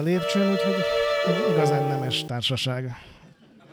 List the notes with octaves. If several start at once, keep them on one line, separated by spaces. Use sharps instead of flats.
A#4 D5 E5
F#4 A4 C#5
D#3 G5 C#7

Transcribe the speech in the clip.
lépcsőn, úgyhogy egy igazán nemes társaság